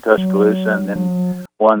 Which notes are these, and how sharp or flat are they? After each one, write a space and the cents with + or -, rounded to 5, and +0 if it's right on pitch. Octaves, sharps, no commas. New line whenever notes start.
F#3 +20
F#3 -45